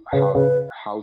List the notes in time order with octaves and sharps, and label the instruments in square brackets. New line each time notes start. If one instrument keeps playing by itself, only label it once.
[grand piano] C#3 [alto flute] B4
[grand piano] C#3 [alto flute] B4